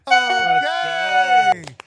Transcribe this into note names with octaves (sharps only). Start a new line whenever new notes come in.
F#5
F#5
F#5